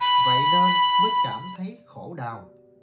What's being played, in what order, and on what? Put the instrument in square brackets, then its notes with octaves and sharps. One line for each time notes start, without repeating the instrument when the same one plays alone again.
[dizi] B5